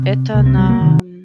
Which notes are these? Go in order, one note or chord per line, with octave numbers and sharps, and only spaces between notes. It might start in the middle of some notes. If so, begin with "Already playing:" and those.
Already playing: C3
C2 C3 A#3
C4
G3
A#3
C3 D#3